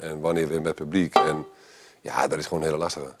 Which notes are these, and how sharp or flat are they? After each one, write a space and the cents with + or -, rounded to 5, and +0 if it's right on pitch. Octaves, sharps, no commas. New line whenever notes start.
G4 -25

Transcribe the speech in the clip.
En wanneer weer met publiek. En ja, dat is gewoon een hele lastige.